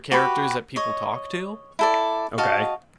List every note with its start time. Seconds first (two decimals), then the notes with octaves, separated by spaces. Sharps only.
0.11 F#4 G4 B4 B5
0.76 C#5 D#5
1.79 E4 A4 D5
2.38 F#4 D#5 F5 A5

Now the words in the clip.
characters that people talk to okay.